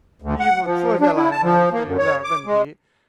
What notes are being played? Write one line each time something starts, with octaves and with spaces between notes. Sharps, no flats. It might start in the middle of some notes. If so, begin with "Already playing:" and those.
D2
F#5
F3
D4
E4
A5
F3
A#3
F#2
C#5
D6
G#3